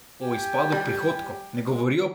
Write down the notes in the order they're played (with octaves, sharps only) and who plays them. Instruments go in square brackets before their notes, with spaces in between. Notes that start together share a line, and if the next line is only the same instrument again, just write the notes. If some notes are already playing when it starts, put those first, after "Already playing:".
[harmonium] G4 G5 G#5
[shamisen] G3
[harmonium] G#3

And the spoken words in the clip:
o izpadu prihodkov, ne govorijo